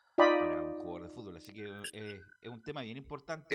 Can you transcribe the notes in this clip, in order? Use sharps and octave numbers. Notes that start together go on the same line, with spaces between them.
D#4 F4 D5 D#5 G5 B5